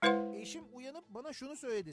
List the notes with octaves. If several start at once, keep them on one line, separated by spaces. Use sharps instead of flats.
G#3 E4 B4 C5 F#5 C6